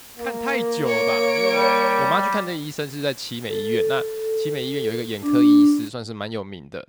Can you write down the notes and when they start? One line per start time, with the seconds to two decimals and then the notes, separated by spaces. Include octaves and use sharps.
0.18 A#3
0.86 C#5 D7
1.52 G3
3.49 A4
5.23 D4